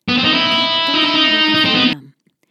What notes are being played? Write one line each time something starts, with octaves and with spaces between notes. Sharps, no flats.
B3
C4
D#4
E4
D#4
E4
D#4
D#4
C4
B3